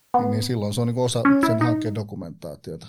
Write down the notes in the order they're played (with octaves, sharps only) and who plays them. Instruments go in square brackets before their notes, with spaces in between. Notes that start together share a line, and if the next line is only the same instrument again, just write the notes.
[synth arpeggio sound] B3
C#4
E4
D#4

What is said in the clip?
niin, niin silloin se on niin osa sen hankkeen dokumentaatiota.